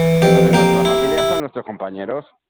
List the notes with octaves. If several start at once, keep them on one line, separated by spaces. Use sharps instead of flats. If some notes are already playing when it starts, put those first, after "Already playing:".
Already playing: E3
F2 G4
A#3 G4
E4
E4